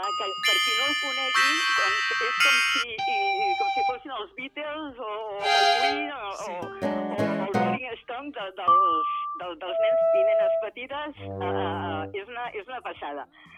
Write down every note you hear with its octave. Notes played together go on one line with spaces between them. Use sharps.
D#6
A6 C7 D7 F#7 G7
C#6 E6 G6 A#6 B6 E7
C#6 D#6
F6 C7 C#7 D#7 F7 F#7
G5
G#4 F5 G5 C7
G4
F#3 G#3 C#4 D4
E3 G#3 C#4
B2 F#3 G#3 F4 C5 F#5
D6
E5
G2